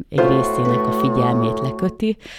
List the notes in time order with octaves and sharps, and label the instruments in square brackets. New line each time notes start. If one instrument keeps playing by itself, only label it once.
[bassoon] A2 [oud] A3 B3 [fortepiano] F4 C5 [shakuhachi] F#4
[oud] A3 B4